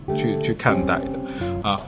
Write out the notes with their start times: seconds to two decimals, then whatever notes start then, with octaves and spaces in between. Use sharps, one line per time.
0.08 D3 A3 G4
0.69 G3 C4 C#4 G4
1.39 F#2 F4